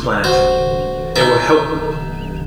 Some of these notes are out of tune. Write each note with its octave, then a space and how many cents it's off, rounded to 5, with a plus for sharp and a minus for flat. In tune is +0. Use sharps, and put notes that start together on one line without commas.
F#4 +0 C5 +0
D#4 +0 E5 +20 A5 -40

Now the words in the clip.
planet. It will help.